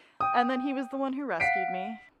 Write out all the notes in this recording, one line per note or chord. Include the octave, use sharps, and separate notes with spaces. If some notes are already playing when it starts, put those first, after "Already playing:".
G5 D#6
F5 F#5 B6 C7 D7